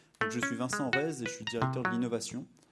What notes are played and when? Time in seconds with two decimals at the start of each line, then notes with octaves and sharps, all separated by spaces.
0.21 A3
0.43 C#4
0.73 G#3
0.93 F#4
1.26 B4
1.47 A#5
1.62 C3
1.85 F#3